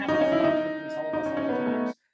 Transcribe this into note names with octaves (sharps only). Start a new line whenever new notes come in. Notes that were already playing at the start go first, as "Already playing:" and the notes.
Already playing: C#4
D#4
C#4
E4
D#4
D#4
C#4
C#4
B3
A3